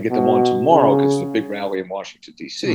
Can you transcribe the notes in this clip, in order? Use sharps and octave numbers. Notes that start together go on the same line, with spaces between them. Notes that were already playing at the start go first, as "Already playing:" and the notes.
B2
C#3